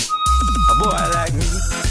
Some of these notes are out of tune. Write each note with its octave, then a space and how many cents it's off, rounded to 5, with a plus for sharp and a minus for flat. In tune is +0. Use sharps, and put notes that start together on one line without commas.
D#6 +10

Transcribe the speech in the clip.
A boy like me,